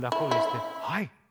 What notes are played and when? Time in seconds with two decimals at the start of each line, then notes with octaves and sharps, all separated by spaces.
0.12 E4
0.31 E4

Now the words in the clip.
de acolo este, hai,